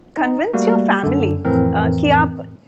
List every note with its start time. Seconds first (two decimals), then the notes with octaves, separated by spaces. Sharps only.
0.17 D#4
0.53 G3 A3 A#3 F#4
1.03 F#2 D3
1.45 F2 A2 E3 C4 A#4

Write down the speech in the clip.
convince your family कि आप